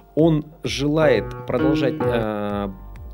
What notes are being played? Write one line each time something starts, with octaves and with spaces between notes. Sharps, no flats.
B2
D#3
B2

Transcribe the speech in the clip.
он желает продолжать э,